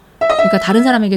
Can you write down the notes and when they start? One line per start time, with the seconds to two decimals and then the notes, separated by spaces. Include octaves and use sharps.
0.21 E5
0.30 D#5
0.39 E5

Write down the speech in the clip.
그러니까 다른 사람에게